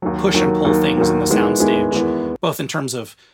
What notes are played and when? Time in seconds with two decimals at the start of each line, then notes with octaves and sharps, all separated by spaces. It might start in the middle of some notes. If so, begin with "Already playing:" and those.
0.02 D#2 D#3 F#3
0.34 D#2 D#3 F#3
0.65 D#2 D#3 F#3
0.97 D#2 D#3 F#3
1.29 E2 D#3 G#3 B3 E4
1.60 E2 D#3 G#3 B3 E4
1.91 E2 D#3 G#3 B3 E4